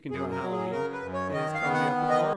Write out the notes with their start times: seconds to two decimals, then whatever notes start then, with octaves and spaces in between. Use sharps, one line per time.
0.10 F#2 G#4
0.31 A#4
0.41 F#3
0.52 G#4
0.71 C#3 A#4
0.92 B4
1.02 F#2
1.13 C#5
1.33 D#3 D#5
1.54 F5
1.64 B3
1.74 F#5
1.96 D#3
2.10 D#5